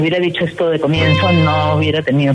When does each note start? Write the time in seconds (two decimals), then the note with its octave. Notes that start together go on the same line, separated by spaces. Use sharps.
0.96 G2 C5